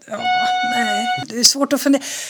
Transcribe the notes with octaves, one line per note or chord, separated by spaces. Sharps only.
F#5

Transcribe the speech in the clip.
Ja, nej, det är svårt att fundera.